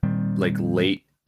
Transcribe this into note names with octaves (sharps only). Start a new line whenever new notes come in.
A#2 D#3 G3 C4